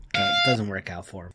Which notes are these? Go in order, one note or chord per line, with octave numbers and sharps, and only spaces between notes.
F5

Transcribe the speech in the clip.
That doesn't work out for him.